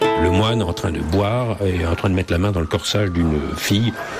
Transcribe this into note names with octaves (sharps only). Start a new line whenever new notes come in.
E4 A4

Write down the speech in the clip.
le moine en train de boire et en train de mettre la main dans le corsage d'une fille,